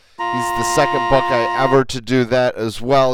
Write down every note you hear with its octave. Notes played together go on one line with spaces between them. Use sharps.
F4 A#5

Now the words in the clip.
He's the second Buckeye ever to do that as well.